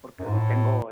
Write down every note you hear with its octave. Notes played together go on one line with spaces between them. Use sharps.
F#2
G#2
A2